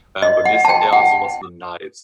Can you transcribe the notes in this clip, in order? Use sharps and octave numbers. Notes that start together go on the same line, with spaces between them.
D#5
F#5
A5
G5
F#5